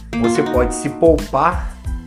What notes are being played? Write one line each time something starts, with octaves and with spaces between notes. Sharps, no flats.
A#3
F4
F#4
D#4